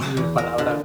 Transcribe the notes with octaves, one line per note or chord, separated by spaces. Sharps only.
E2
A#4
D3